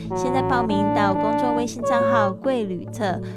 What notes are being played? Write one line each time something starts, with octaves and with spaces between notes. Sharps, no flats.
F#3
D4
D4
C#5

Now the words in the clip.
现在报名到公众微信账号“贵旅特”，